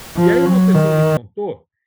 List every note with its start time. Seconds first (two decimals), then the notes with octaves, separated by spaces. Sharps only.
0.17 F3
0.46 F#3
0.75 D#3